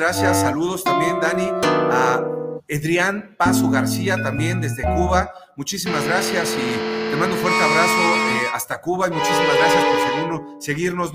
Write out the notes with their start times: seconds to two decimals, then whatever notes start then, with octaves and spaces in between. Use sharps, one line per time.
0.09 G2
0.86 F#3 F4 D5 E5
1.63 D#3 B3 D4
3.46 A2 A3 C4
4.17 F#6 D#7
4.38 A#2
4.83 D#2 F#3 D#5 F#5
5.87 A3 F4
7.46 A#5 C#6 D#6
9.13 D4 G#4 A#4 B4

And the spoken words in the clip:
gracias, saludos también, Dani, a Edrián Paso García también desde Cuba. Muchísimas gracias y te mando un fuerte abrazo eh, hasta Cuba y muchísimas gracias por seguirnos